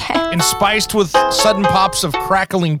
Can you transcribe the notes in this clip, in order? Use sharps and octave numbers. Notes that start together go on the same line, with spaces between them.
E4
F#4 A4
E3 C4 G#4 C5
A4 C#5
G#4 C5
F#4 A4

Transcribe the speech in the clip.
and spiced with sudden pops of crackling